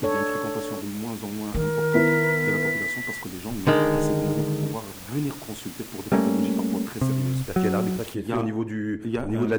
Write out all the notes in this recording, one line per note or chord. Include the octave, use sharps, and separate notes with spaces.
D4 A4 C#5
D#3 A#4
B3 E4 B6
D3 D#3 G#3
G3 A3 A#3 C#4
C3
F#3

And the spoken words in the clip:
Il y a une fréquentation de moins en moins importante de la population parce que les gens n'ont pas assez de moyens pour pouvoir venir consulter pour des pathologies parfois très sérieuses. C'est-à-dire qu'il y a un arbitrage qui est fait au niveau, du, niveau de la